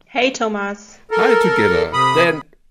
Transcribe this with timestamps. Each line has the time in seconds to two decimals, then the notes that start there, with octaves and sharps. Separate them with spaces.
1.11 A4 A#4
1.93 C3 B5 D#6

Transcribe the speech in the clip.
Hey Thomas. Hi together. Then